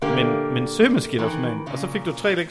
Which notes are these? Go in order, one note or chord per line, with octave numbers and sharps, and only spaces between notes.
A#2 D3 A3 A#3 G4
D#3 E3
A#2 C#3